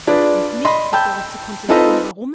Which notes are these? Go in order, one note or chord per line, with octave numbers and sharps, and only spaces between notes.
D4 F4 G#4 B4 D5
D#5 B5 C6
G5 A5 B5 E6 G6
C4 D#4 F4 A4 B4 D#5